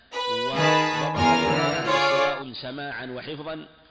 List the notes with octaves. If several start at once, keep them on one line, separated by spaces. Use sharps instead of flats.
B4
D#3 G#4 B4 A5 B5 B6
E2 F4 A#4 G#5 F6
D3 E3 F6
F4 G#4 C#5 D5